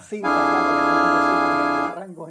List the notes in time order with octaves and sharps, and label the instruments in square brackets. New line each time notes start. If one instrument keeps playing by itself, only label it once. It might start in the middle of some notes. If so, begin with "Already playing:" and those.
[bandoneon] F2 D4 E4 G#4 F5 G#5